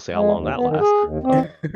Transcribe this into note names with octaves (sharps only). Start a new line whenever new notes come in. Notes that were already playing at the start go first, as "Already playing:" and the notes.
G#3
D#2
B3
D#3
G#4
D#2
C4